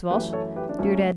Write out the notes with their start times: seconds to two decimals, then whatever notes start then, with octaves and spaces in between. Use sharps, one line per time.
0.10 F#2 E3 A3 G4 B4
0.33 A4 C#5
0.56 G4 B4
0.69 D4
0.79 C#2 C#3 F#3 A3 C#4